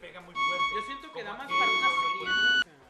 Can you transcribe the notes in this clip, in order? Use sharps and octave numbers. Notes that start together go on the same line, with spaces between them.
C#6
C#6
F#6